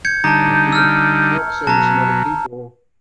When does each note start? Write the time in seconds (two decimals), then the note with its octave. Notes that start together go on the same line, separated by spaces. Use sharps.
0.05 G6 G#6 C#7
0.24 D3 G3 D#4 A5 A#5
0.72 E6 F6
1.67 B2 F#3 A5 A#5